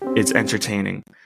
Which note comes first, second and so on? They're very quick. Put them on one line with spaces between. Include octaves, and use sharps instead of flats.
G4 C#4 C4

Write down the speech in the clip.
it's entertaining,